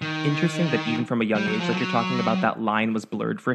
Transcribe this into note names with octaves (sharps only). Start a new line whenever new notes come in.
D#3
G3
F#3
F3
F#3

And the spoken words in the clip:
interesting. That even from a young age, like you're talking about, that line was blurred for